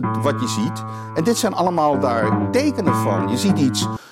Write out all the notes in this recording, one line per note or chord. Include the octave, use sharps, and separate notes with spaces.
A2
G2
A2
G#2
G2
A2
G2
G#2
A2